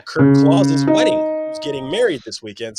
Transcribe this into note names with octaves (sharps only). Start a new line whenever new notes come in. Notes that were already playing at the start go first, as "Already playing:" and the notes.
C#3
D#4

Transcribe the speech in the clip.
Kurt Claus's wedding, who's getting married this weekend.